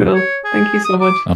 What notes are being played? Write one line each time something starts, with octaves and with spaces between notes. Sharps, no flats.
C#5
G#4
D#6
D6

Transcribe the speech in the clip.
Cool. Thank you so much. I'll